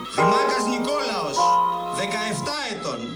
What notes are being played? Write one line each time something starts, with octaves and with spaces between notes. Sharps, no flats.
G3 G#3 A#4
F3 F4 B5